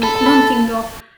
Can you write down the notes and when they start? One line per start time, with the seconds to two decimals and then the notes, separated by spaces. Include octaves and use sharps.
0.03 A4 B5
0.15 A5
0.26 B5